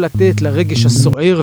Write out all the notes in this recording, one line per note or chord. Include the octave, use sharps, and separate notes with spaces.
G#2
A#2
B2
C#3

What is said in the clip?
לתת לרגש הסוער